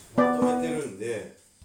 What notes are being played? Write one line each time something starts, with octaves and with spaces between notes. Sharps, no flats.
B3 D5
B3